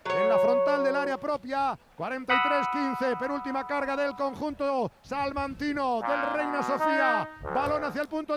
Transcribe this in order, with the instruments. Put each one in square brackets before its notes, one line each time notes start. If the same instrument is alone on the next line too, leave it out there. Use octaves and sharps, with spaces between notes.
[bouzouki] F#3 C#5
[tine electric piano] F#5 B5 D#6 E6
[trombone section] A#2
B2
D#4
D2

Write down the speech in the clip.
en la frontal del área propia. 43-15. Penúltima carga del conjunto salmantino del Reina Sofía. Balón hacia el punto